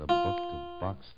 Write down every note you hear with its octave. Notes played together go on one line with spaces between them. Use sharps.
F4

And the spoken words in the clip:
a book to Box